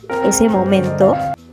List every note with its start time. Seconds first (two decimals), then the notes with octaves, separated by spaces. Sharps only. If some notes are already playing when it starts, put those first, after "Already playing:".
0.09 C4 A#4
0.32 G#3
0.55 G2 C5
0.71 D5
0.78 D3
0.86 D#5
1.01 C4 F5
1.13 F5